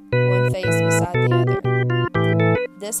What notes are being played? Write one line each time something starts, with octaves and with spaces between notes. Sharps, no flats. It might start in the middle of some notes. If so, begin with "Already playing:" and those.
B2 B4
A2 E3 B4
B2 A4
F4
G4
B2 G4
F4
A2 E3 G4
A4
B4